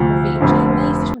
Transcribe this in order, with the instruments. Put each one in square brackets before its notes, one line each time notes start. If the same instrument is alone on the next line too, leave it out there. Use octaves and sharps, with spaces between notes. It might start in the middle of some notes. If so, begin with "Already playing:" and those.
Already playing: [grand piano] D2 C3 F3
F1 F2 D3